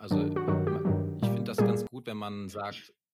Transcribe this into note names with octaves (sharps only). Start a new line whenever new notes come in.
G2 D#3 F#3 D4
F#4
G2 D#3 F#3 F#4
G4
G2 D#3 F#3
A#2 G3
A#2 G3 G#4